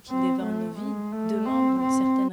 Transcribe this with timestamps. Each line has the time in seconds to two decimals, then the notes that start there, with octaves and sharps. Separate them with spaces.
0.10 C4
0.43 A3
0.78 G#3
1.12 A3
1.46 C4
1.80 C4